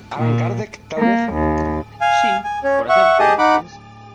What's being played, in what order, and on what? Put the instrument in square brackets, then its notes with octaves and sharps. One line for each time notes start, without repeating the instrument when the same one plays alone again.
[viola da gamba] A#2
[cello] A#3
D#2
[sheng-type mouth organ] F5 G#5
G#5
C#4 C#5
E5 F#5 C#6
G4 G#4 D#5 A5 D#6
D#4 F#5 B5 D6